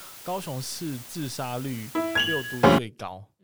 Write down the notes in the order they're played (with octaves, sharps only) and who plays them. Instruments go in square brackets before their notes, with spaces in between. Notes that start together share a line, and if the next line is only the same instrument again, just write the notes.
[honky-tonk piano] E4
G#6 F7 F#7
D2 A#2 D3 F3 G3 C#4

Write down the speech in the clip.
高雄市自杀率六都最高